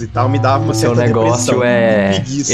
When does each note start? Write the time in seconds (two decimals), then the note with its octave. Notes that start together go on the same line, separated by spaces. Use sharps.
0.13 A2
0.51 A2
0.89 A2
1.28 B3
1.67 G3